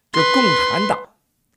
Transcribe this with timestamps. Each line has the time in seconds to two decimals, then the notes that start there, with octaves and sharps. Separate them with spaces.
0.14 B4 C6